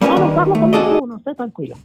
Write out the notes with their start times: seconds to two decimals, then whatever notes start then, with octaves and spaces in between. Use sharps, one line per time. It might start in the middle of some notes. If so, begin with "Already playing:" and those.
0.01 G3 A#3 C#4 A#4 B4 C#5
0.17 D#3
0.55 A3
0.73 F#4 G#4 A4 D5 D#5